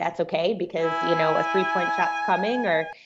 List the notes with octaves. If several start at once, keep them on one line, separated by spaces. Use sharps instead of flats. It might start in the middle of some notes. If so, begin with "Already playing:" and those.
E4 G#5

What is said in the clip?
that's okay because you know a three point shot's coming or